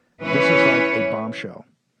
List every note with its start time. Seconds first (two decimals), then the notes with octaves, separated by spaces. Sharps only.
0.21 E3 C#4 B4 C#5